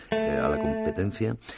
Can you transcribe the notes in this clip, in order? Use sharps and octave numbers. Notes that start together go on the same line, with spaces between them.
A3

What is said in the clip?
eh, a la competencia.